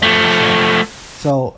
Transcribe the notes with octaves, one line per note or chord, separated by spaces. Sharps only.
F3 A3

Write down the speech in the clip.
land and stuff. So